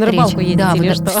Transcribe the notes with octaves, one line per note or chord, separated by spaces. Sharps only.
E3 G3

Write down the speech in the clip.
На рыбалку едете да, что?